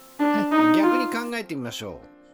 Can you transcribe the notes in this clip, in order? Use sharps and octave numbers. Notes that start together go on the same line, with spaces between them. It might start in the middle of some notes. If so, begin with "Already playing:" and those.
D4
D#4
F4